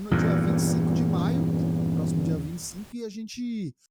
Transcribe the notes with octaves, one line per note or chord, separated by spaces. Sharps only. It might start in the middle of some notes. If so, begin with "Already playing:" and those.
E2 G2 A#2